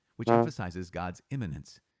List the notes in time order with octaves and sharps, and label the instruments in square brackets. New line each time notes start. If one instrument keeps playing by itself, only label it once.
[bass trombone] A#2